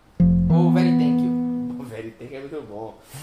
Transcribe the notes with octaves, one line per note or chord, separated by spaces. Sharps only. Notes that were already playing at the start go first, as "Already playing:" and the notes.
F1 F3
E3 B3